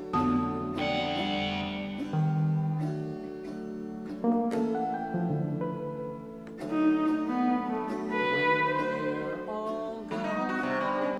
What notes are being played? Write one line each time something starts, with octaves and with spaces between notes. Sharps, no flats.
F2 D3 F3 B3 A5 D#6
D2 D5 F#5 G5
D#3
A#3
A4
F#5
G5
F3
D3
B4
D#4
B3
A3
B4
C5
F3
D#4
F#4
C3
G3
C#4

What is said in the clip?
When we're all gone